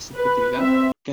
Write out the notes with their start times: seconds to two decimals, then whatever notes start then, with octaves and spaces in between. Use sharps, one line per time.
0.14 B4
0.56 C4 E5